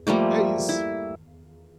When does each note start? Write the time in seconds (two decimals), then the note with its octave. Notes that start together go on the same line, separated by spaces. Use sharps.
0.07 F3 G3 A3 A#3
0.69 E4